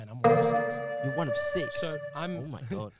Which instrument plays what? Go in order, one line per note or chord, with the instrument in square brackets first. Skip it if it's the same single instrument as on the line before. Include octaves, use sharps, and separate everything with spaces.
[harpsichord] A#3 [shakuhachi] D5